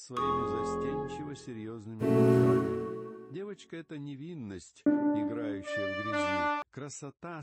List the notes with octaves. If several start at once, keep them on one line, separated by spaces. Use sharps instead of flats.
F1 G#4 C#6 D#6
F#1 B2 A3 F#4
D4
D5
D4